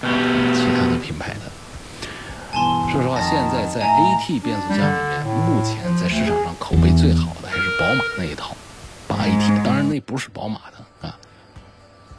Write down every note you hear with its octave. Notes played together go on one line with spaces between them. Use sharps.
B2 G4
G2 B2 E3 G#5 A5 C6
F2 D#3 A5 A#6
A2 E5 G#5 A#5
D4
G3
D3
A2
F3
D2
G#4
E2
A#4
G#2